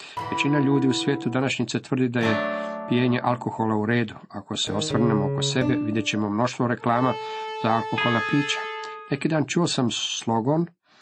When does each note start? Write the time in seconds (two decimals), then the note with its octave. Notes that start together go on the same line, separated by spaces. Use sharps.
0.17 D3 E3 E4 B5
2.21 F#3 A3 D4
4.67 D#3
4.90 C#3
5.61 D4
6.81 A4
7.98 G#4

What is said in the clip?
Većina ljudi u svijetu današnjice tvrdi da je pijenje alkohola u redu. Ako se osvrnemo oko sebe, vidjet ćemo mnoštvo reklama za alkoholna pića. Neki dan čuo sam slogon,